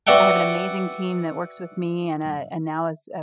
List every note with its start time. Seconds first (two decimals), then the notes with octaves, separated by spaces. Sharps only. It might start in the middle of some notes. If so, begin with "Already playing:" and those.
0.07 F#4 B4 D5 E5 F#5 G5